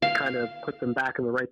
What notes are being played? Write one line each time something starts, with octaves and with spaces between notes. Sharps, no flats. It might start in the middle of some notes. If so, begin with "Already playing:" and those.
F5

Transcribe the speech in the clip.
kind of put them back in the right